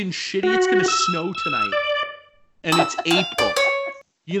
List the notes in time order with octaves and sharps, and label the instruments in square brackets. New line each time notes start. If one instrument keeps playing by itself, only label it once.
[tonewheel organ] F#4
E6
E6
D5
[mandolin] E6
F5
D5
C#5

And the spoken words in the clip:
and shitty. It's gonna snow tonight, and it's April. You